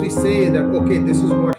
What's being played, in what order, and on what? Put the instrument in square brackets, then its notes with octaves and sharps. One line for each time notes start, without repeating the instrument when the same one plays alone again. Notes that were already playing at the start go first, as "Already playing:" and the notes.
Already playing: [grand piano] F2 D#3 G#4 A#4
F2 C5
D#3
F2
D#3
C5